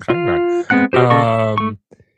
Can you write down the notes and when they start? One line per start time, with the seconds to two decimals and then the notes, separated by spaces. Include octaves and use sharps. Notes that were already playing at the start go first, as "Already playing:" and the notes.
0.10 F4 F5
0.70 G#3 B3 C4 F#5 F#6
0.93 F#4 G4 C5
1.10 C#3 A4 D#5 C#6
1.24 E5
1.58 A3 C#6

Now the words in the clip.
krank, nein. Ähm,